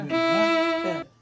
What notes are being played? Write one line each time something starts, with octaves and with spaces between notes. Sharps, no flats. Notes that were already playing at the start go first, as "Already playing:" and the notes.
E4